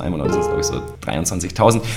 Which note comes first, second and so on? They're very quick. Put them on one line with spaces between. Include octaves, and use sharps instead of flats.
A4 F4 G#4